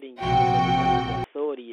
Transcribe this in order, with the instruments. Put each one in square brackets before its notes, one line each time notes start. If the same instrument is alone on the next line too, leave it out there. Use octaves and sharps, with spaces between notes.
[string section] A#1 C3 F#4 G5